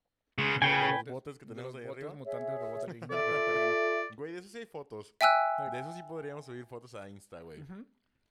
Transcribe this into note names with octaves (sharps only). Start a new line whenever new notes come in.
C#3 G#3
C#3 B4 G5 G#5
G#4 C#5 E5
F4 A4 D5 E5
E5 G5 G#5 E6 F#6